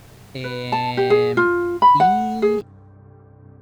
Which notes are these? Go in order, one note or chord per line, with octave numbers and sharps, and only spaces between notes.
B4
A5
G4
G#4
F4
B5
F#5
G#4